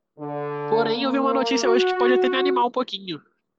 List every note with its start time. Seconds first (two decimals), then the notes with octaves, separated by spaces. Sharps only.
0.19 D3
0.93 A#3
1.63 F#4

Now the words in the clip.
Porém, eu vi uma notícia hoje que pode até me animar um pouquinho.